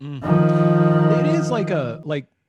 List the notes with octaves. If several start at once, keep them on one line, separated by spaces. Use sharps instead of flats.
D#3 F3